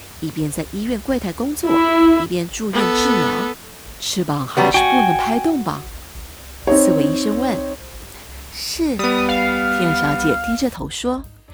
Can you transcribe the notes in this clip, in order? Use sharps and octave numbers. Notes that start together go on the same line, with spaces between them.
E4
B3 A4
F#3 G3 B3
F#4 G5 G#5
C4 D#4 C#5
G3 B3 D#6
F5